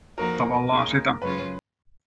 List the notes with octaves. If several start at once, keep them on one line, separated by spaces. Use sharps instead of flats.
F2 F3 A#3 D#4 F#4 A#4
D#2 C#3 G#3
F#2 C#3 G#3 C#4 F4 B4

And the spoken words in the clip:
tavallaan sitä